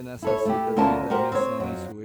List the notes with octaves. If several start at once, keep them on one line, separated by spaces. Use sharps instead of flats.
E4 A4 C#5
A3 E4 G4
D2 A#3 C#4 F4 A#4 A5
F#4 G4 A#4 C5
C4 C#5
F2 F#3